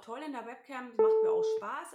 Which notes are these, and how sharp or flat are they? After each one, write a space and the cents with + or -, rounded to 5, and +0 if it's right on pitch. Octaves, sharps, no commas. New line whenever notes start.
A4 +0